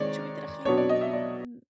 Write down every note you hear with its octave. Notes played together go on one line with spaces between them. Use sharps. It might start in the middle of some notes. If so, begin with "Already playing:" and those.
Already playing: D#3 G#3 C4 C#5 D5
B2 F#3 B3 D4 C#5
D5
D#5
E5
D5